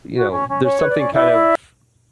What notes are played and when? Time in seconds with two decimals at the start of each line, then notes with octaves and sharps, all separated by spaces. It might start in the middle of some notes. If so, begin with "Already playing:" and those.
0.14 F#4
0.31 C#4
0.48 C#4
0.64 C#4 C#5
0.80 B4
0.89 D5
0.97 C#4
1.13 E4 D5 E5
1.30 E4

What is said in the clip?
know there's something kind of